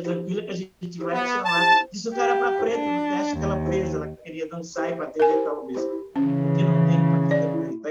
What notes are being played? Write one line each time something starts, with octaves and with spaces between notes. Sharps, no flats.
B3
A5
G4
D4
D#2
A#4 G#5
C#3 E3 C#4
D5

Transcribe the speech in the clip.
tranquila que a gente vai te chamar. Disse o cara para preta no teste que ela fez, ela queria dançar e atender talvez porque não tem Paquita Preta.